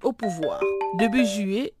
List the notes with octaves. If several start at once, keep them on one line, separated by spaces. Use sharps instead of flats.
F5
D5
G4
A5
F5
D5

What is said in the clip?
au pouvoir. Début juillet,